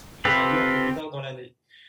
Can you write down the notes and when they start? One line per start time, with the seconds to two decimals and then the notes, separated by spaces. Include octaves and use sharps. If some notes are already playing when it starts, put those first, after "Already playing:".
0.25 C4 F4 G4 A4 B4